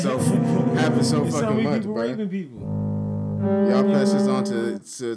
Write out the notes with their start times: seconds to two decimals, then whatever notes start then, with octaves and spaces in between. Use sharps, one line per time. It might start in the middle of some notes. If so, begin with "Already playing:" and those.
0.15 G#2 C3 D#3 E3 A#3 B3
2.58 G#1
3.39 G3 G#3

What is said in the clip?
so happens so so fucking many much, people bro. raping people. Y'all Like, pass this on to, to,